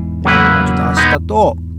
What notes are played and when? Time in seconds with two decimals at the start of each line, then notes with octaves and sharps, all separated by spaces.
0.25 C#3 F#3 A#3 E4 B4
0.97 B2 G#3 B3 D#4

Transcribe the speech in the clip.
えーまあ、ちょっと明日と、